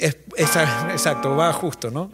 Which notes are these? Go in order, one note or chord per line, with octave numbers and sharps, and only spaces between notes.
G3 A#3 C#4 D5 G5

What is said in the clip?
Es, es, exacto, va justo, ¿no?